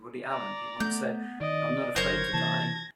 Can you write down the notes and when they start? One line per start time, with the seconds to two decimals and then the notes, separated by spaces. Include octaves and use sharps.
0.27 D5 A#5
0.80 A3 B3 G6
1.40 D#3 D5 D#5
1.96 F#1 F#2 A#4 C5 C#5 G6 G#6 A#6
2.33 C3 E3 A#3 A5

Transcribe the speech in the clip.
Woody Allen, who once said, I'm not afraid to die,